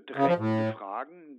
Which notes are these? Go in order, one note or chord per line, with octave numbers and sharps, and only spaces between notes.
C#3
F3
A2